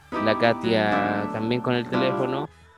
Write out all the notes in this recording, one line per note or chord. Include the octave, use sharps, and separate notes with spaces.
B3 D#4 E4 G4
F#3
D3 A3 D5 E5
G3 D4 E4 F4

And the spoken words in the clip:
la Katia también con el teléfono,